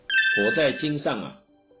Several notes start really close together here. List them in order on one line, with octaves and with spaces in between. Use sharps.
G6 E7 A6